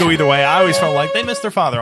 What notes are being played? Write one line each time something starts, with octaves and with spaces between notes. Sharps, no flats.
C#5